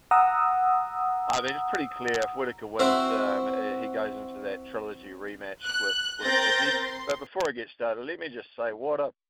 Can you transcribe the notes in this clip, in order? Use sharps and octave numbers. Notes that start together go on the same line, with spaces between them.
F#5 A#5 D#6 E6
C4 E4 F#4 C5
F#6
C4 A#4 G6 A6 A#6
C6